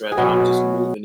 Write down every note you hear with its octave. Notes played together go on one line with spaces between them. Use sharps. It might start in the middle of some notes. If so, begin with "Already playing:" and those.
G#4
B2 F#3 F#4